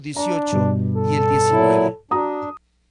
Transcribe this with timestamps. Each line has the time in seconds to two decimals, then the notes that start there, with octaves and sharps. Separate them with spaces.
0.16 D4 A#5
0.52 G2 B2
0.96 A4
1.51 A#2 F#3 E4
2.11 D4 F#4 A#5 D#6